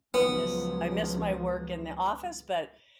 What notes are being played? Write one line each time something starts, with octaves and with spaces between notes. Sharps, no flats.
C#2 F3 F#3 B3